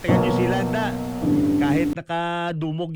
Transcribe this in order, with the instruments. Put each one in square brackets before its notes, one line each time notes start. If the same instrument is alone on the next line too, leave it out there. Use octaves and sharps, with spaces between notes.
[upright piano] B1 B2 F#3 A#3
A1 G2 D3 G3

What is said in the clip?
Taga New Zealand na. Kahit nakadumog